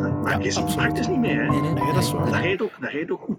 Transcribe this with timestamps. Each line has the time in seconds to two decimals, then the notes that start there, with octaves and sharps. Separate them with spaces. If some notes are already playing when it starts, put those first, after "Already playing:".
Already playing: G1 G2
0.10 G1
0.34 G2
0.57 D#2
0.80 D#2
1.04 D#2
1.26 D3
1.49 G1 C6
1.72 G1
1.81 B5
1.96 G1
2.19 G1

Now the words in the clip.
Hè. Maar ja, ziet het praktisch niet meer. Hè. Nee, nee, nee, dat is waar. Dat reed ook, dat reed ook goed.